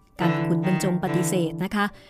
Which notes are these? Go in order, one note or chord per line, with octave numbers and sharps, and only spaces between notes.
D3 E3
D#3
D3 E3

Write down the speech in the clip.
กันขุนบรรจงปฏิเสธนะคะ